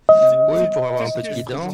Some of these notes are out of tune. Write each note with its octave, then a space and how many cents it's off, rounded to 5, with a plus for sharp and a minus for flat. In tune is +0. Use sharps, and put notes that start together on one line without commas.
D#5 +25